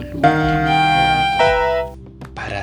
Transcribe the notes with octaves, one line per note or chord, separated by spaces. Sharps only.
D#3 F5 F#5
G5
B4 E5 A#5